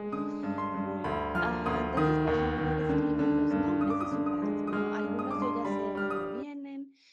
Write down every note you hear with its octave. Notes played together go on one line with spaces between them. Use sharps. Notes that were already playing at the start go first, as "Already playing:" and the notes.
Already playing: G#3
D3 D#6
G2
C6
G2
D2 B5
F3 F6
D2 D#6
D#3 D#6
D#2
D#3
D3
D3
G2
G2 D#6
D6
D#6
D3
D#6
G#3
D#6
G#3 F6
F6
G2
D#6
G2 D6
C6
G3 B5
G3 F6
D#6